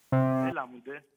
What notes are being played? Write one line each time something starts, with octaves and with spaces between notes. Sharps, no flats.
C3